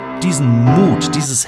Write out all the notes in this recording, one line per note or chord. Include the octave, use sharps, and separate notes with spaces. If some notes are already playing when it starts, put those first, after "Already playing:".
Already playing: C2 C3 G3 E4
E2 D3 G3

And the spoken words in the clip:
diesen Mut, dieses